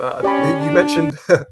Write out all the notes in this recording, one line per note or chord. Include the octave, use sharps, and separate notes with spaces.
C#4 G4 D5 G5 B5
D4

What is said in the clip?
Uh, you mentioned